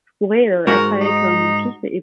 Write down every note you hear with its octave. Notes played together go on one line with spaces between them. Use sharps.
G#2 F#4 A#4
D#4